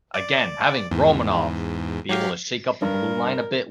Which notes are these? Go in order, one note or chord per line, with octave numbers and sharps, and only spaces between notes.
D5
E2 G#2
F#3 G4 F5
G2 A#4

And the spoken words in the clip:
again, having Romanov be able to shake up the blue line a bit